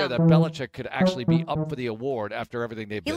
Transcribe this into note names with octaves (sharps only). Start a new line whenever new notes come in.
E3
F#3
E3
D#3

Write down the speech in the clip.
there that Belichick could actually be up for the award after everything they've he been